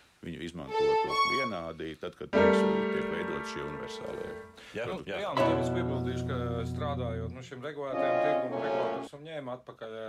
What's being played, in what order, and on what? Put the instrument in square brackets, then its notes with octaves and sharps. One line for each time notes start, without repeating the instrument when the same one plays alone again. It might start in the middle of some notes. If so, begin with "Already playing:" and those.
[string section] A4
C#6
[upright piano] G3 A3 A#4
[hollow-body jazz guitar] F2 B2 E4 C#5 E5 B5
[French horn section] F#2 D3 C4 C#4 F4 D#5
F#2 A#2 A3 C#4